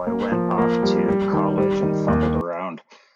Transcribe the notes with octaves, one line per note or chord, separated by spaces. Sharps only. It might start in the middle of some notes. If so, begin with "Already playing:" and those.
A#3
F3
A#3
G3
G3
D#3
G3
D#3
D#2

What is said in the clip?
I went off to college and fumbled around